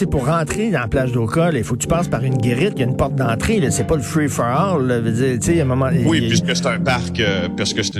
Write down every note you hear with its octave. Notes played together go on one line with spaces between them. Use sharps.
D3 A#3 G4
D3 A#3 G4
D3 A#3 G4
D3 A#3 G4
D3 G3 C4 G4
D3 G3 C4 G4
D3 G3 C4 G4
D3 G3 C4 G4
G2 D3 F3
G2 D3 F3
G2 D3 F3
G2 D3 F3
F1 F2 F3
F1 F2 F3
F1 F2 F3
F1 F2 F3
A#1 A#2 G3 A#3 D4
A#2 G3 A#3 D4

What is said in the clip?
pour rentrer dans la plage d'Oka, il faut que tu passes par une guérite, il y a une porte d'entrée, c'est pas le free for all. un moment, oui, puisque c'est un parc, euh, parce que c'est